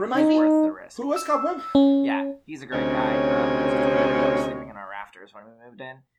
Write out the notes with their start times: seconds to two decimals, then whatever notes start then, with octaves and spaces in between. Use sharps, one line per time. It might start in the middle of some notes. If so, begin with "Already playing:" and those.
0.16 D#4
1.16 E6
1.75 C#4
2.73 D2 C3 C4 C#4 C#5 D#5